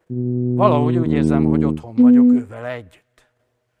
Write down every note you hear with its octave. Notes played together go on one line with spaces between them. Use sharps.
B2
D#2
B3